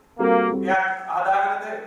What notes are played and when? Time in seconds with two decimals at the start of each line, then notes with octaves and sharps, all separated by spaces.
0.19 G3 A#3 C4 F#4 A4
0.50 G3 C4 F#4 A4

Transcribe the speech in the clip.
එයක් ආදාගනද